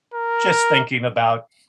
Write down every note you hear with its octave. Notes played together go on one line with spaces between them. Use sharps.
A#4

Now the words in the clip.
just thinking about